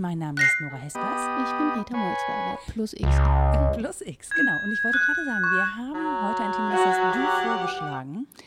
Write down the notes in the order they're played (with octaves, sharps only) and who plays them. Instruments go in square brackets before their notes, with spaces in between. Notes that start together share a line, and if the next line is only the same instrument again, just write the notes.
[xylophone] F#6 A#6 C7
[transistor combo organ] B3 G4 D#5
B4 C#5 G#5
[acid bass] C#2
[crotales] G#6
F#6
C#6
[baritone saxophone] F#3
[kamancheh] F#4
G4 F#5